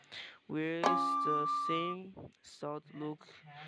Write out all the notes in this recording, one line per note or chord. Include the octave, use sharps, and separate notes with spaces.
C#4 F4 D6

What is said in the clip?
whereas the same thought look